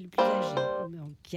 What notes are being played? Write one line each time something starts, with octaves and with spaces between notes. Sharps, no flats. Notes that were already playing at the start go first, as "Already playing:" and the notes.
G3 A#3 D4 C5
C5